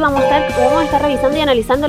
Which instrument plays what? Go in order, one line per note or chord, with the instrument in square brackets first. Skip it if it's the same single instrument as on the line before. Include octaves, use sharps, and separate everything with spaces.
[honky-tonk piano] C5 G#5 [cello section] D5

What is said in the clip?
vamos a, estar, vamos a estar revisando y analizando